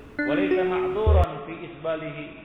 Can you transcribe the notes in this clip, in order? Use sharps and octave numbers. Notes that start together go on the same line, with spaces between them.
D4
F#4
D#2